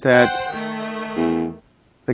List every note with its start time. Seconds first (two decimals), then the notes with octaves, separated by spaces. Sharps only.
0.11 C5 F#5 G5
0.50 D#3 A3
1.16 E2